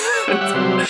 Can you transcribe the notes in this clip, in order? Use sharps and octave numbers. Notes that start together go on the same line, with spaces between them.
C#5 E6
G4 F#5
G3 E5 F#5
C3 F#3 G3 C5